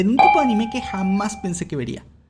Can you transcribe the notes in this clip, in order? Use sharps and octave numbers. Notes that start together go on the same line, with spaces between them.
G5 G#5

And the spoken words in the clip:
En un tipo de anime que jamás pensé que vería.